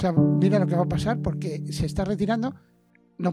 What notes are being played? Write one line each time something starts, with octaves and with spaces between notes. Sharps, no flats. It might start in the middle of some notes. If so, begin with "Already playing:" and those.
D3 F#3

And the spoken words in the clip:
sea, mira lo que va a pasar porque se está retirando, no